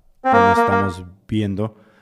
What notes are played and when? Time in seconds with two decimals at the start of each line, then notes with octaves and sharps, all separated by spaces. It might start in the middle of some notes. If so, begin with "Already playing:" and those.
0.24 C4
0.32 A#3
0.57 A#3
0.71 A#3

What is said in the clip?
Y no estamos viendo